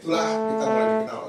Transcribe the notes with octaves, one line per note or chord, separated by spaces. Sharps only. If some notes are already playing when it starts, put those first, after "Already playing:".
A3
A3